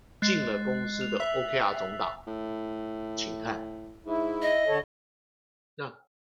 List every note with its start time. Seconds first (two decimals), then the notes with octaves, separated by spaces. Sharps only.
0.22 G#3 F#6 A6 C7
1.01 F7
1.20 E5 E6
2.27 A2
4.06 G#2 E4
4.42 D#5
4.67 D3 A4 C#5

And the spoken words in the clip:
进了公司的 OKR 总档，请看。那